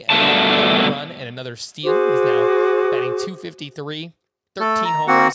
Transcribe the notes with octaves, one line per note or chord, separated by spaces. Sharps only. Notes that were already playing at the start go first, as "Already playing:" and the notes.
G2 B2 D3 A3 A#3 A5
F#4 G#4 C5 D6
A3 A4
A#5
A#3 C4 F#4 F#5